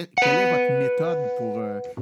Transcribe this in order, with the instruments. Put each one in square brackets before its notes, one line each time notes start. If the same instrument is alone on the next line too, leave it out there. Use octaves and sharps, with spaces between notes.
[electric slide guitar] B4 F#5